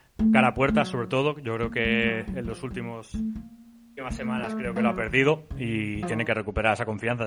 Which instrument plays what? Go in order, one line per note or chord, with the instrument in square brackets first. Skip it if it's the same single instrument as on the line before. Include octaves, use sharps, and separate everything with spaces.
[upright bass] A3
A3
F#3
A#3
A3
A3
F#3
F#3
F#3
F3
F#3
A3
A#3
A#3
A3
F#3
A3
F#3
A3
F#3
D#3
C#3
D#3
F3
D#3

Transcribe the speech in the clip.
cara a puerta, sobre todo. Yo creo que en los últimos últimas semanas creo que lo ha perdido y tiene que recuperar esa confianza.